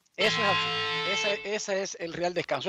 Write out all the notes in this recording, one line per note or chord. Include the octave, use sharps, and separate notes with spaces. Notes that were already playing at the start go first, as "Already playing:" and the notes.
A4 C6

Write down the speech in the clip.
Eso es así. Ese, ese es el real descanso.